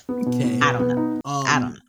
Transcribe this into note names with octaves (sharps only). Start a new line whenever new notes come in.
B3
B2
B2
B3
B3
D#4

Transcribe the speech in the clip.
okay, I don't know. Um, I don't know.